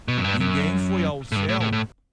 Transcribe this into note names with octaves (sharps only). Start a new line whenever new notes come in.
B2
F#2
G2
F#2
A2
G2
A2
A2
A2